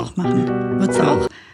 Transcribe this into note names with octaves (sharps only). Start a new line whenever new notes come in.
B2 G4
G3 F#4
B2 F#4
B4
G3 F#4 A#4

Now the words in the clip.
auch machen. Würdest du genau. auch